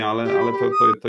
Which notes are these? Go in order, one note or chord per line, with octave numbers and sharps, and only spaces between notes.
G4
B5
G4
D#6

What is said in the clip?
ale, ale to, to, to